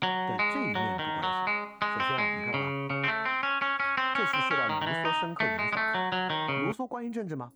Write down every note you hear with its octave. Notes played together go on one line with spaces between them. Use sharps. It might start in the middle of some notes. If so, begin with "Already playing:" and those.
F#3
G#3
F#3
D#3
F#3
G#3
G#3
C4
G#3
C#3
C#3
C4
A3
C4
C#4
C#4
C#4
C4
C#4
C4
C#4
D#3
D#3
E3
D#4
A3
G#3
G#3
A3
F#3
F#3
D#3
C#3